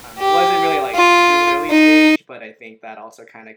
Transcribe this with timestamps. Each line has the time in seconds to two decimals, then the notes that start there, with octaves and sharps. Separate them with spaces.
0.19 G4
0.96 F4
1.71 D#4